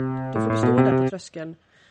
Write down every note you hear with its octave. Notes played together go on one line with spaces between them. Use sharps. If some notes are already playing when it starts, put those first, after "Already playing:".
Already playing: C3
A2
A2
B2
C3
C3